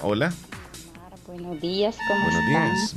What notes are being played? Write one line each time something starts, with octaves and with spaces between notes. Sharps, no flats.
A3 A5 A#5